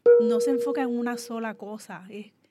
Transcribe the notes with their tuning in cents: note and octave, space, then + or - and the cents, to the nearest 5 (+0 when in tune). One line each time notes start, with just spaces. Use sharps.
A#4 +40